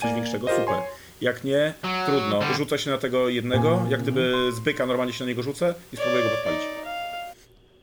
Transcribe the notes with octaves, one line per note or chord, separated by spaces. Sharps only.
A#3 D5 G#5 D#7
F4 G4 A#4 C5 D#5
C#5 G#5 C6
F#3
D3 G3
A#2 G#5
C6
C#5 D5
D#4 D5
F5